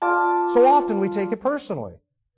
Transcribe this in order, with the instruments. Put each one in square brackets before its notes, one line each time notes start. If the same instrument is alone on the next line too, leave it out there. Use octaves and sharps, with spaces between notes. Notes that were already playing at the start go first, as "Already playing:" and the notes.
[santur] F4 D5 A5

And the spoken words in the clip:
So often we take it personally.